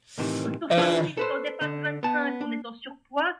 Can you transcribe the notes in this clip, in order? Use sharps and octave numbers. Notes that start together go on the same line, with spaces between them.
A2 C3 D#3 E3
D4 E4 F4 G#4 B4 C5
A4 B4 C5
D3
B3 A5
D4